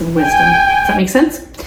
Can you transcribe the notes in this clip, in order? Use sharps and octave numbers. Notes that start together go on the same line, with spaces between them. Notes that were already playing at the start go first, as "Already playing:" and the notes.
G5 G#5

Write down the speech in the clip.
of wisdom. Does that make sense?